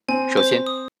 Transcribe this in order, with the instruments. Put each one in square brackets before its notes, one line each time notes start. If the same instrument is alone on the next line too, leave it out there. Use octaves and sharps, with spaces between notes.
[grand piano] C4 [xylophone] G#5
[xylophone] C5
D#6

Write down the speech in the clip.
首先，